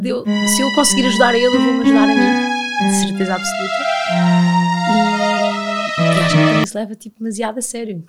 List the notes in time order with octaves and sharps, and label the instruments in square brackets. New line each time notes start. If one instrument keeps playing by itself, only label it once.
[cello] G#3 [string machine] B5
[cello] G3
C4
[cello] C#4 [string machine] G#5
[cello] B3
G3
[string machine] F5
E5
G5
[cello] F3 [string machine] A#5
[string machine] A#5
F5
D#5
E5
D#5
[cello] E3 [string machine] D5
[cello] D#3 [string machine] D#5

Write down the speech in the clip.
de eu, se eu conseguir ajudar a ele, eu vou-me ajudar a mim, de certeza absoluta. E, e, acho que ele também se leva tipo, demasiado a sério.